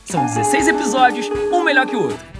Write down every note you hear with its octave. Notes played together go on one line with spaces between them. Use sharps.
D4 F5 G#5
G#4
G#4
D4
D4
G#4
G#4
D4
D4
G#4